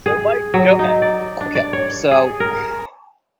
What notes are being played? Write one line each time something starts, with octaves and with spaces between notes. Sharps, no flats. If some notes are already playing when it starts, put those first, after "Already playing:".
G#4
F#3
D#4
D5
D4
D5
C#5
G#4
A#4